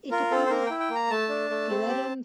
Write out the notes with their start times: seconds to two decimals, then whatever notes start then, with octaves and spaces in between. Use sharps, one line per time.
0.11 F4 A#4
0.31 C4 A4
0.46 C5
0.50 A#3 A#4
0.66 E4 G5
0.80 G5
0.90 A#3 A#5
1.10 A3 A5
1.29 D4
1.50 A3
1.69 C4
1.89 G4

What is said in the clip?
estos pibes quedaron